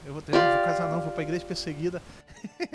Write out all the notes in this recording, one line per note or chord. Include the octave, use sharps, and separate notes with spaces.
F4 G4 D5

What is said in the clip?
Eu voltei, não, vou casar não, vou pra igreja perseguida.